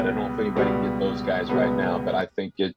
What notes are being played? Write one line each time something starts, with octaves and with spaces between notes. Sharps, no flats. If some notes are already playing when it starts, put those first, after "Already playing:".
Already playing: C#2 B2 G3 B3
C#2 B2 G3 B3
C#2 B2 G3 B3